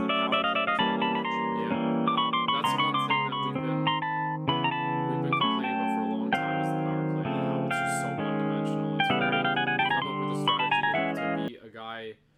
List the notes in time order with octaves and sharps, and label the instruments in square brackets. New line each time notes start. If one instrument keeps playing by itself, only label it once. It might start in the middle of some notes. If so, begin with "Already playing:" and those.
Already playing: [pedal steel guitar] F#3 A3 C#4
D5 E5
D5 E5
D#5 F5
D5 E5
D#5 F5
E3 G3 A#3 C#4 A5 B5
A5 B5
B5
A#5 C6
E3 G3 A#3 C#4
D6
B5 C#6
C6 D6
B5 C#6
C#3 F3 G#3 B3 A#5 C6
B5 C#6
C6 D6
A#5 C6
B5 C#6
D#3 G3 C4
A#5 C6
A5 B5
C#3 E3 B3 B5
A#5
A5 B5
D6
F#3 A3 C#4 B5 C#6
G5 A5
D#3 F#3 A3 C4 F5 G5
C#3 F3 A3 C4
F5 G5
D#3 G#3 C#4
G5
C#3 E3 G3 B3 E5 F#5
F5 G5
F5 G5
F5 G5
F#5 G#5
F#5 G#5
G5 A5
B5
G#5 A#5
D3 G3 C6
B5 C#6
A5 B5
G#5 A#5
G#5 A#5
E3 G#3 C#4 E5 F#5
D#5 F5